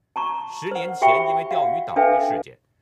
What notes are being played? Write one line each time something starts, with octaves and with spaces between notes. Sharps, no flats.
A5 A#5 C#6
C5 F#5
F#4 G4 E5 G5 B5 C#6
F#4 F5 F#5
D4 A4 B4 E5 F5 G5